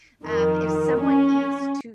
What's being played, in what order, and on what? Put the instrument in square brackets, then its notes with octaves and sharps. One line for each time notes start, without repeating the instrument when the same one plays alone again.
[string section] F2 D#3
C#4